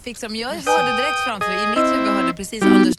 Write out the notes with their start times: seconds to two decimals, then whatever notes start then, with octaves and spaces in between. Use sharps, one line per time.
0.67 B4 G5 G#5 D#6
1.41 G#4 D#5
1.76 C4 E4 D#5 E6
2.61 G3 B3 D#4 F#4 G4